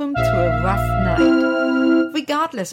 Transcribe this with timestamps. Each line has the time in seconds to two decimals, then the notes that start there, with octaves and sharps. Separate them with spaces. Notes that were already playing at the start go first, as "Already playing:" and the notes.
0.14 A#1 E5 F5
1.15 C4 E4 F6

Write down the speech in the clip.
him through a rough night. Regardless